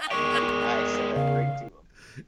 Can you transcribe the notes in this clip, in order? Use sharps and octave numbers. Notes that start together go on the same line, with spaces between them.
E2 D#3 G#3 G4 C#6
C#3 F5